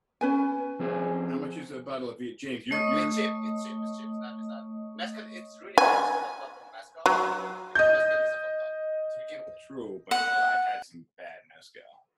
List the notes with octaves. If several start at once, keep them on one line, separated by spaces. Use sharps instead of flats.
C#4 B4 G#5
F3 C4 G#4
A3 C#5 D#5 C#6 D#6
G#5
F#3
D#5 G6
F#5